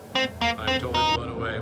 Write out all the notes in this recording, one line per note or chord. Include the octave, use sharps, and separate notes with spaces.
C4
A#3
C4
D#4